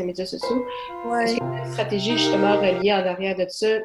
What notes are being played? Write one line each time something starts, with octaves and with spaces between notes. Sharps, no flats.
B4 C5 B5
F4
C3
D#4 G4 A#4 F5